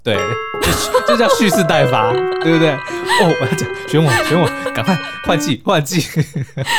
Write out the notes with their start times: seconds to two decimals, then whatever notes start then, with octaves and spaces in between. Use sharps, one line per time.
0.10 A4
0.15 G#4 C#6 E6 G#6 C7 F7
0.28 A4
0.54 G#4
0.94 C6 E6 G6
1.33 A#4
1.52 E5
1.72 D#5 D#6 G6 C7 E7 G7
1.81 B4
1.91 C5
2.02 B4
2.11 F#4
2.50 B5 D6 G6 B6 D#7
2.90 F4
3.03 F#4
3.16 A4
3.29 B4 G6 C7 D#7 G7
3.42 G4
3.55 F#4
3.69 G4
3.88 F#4
4.08 F4 D6 G6 A#6 C#7 E7
4.20 D#4
4.34 C#4
4.86 F#6 A#6 D#7 G7
5.26 D4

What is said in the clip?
对。这叫蓄势待发，对不对？哦，我要讲，选我，选我，赶快换季，换季。